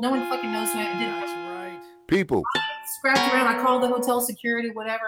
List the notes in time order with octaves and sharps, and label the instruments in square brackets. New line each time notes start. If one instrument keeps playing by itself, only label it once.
[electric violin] F4 G#5
[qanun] A5
[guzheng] B3 A#4 C#5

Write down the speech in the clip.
No one fucking knows who I did That's right. People, scrapped around. I called the hotel security, whatever.